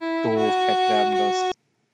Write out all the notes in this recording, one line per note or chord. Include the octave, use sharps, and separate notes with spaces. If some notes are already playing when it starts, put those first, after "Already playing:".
Already playing: E4
F#4
F#4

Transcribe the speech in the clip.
so fett werden, dass,